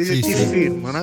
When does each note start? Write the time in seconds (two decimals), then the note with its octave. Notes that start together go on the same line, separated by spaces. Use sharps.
0.23 D#4
0.28 G3
0.34 G#3
0.39 B3
0.44 F3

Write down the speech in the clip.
di Sì, il film. Una